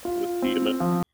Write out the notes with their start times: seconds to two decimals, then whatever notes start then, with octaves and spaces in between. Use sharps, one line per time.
0.05 F4
0.42 C4
0.80 F3